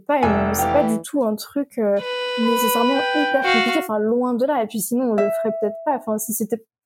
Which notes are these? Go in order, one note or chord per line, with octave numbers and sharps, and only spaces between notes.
F1 E5 G#5
E3 G4 F5
B4
B5
G5
F#4 F5
E5